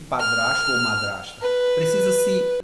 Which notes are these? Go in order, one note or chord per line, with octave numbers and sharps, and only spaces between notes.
F6
B4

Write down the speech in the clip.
padrasto ou madrasta precisa se